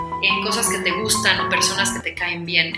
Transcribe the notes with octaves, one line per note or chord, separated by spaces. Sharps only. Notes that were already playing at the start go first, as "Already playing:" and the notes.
Already playing: E3 B5
B5
G3 C6
C#6
F#3 C#6
C6
A2
C6
F#3 C#6
B5
C6
A#2 A#5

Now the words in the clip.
en, cosas que te gustan o personas que te caen bien.